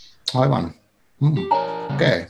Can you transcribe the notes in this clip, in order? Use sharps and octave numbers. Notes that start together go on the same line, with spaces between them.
G4
D4 A#4 C#5 G#5 A#5
C#3 G3 B3